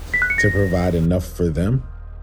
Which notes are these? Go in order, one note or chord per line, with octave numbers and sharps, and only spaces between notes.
B6
F#6
C#7
A#6